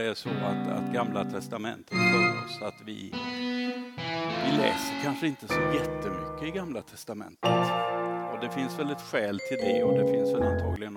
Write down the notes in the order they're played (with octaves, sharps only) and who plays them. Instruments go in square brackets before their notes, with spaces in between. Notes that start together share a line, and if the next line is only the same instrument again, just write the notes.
[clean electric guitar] C#3 G3 B3
[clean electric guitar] A#2 D3 F#3 [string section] F4 D#6 C7
[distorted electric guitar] B3
E3
A3 F4
C#4 A5
[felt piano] C#2 D#3 B4 D6 A6 D7
[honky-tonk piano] A#2 F3 D5 A5 F7
[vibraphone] C5
[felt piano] A#3 [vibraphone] B4 G5
[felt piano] C#3 G#3
F1 G#5 G#6